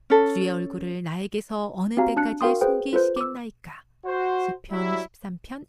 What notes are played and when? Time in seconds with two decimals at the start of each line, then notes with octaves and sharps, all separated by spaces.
0.10 C#4 A4
1.97 C4 F#4 G4 F5 G#5 A#5
2.17 D4 A5 F#6 C#7
2.41 F#4 A#4 F5 G5 C6 D#6
2.61 G#4 B4 C5 G5
2.93 F4 A4 B4 C5
3.16 D6 E6
4.06 F#4 C5
4.70 F#3 G3 E4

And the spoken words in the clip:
주의 얼굴을 나에게서 어느 때까지 숨기시겠나이까 시편 13편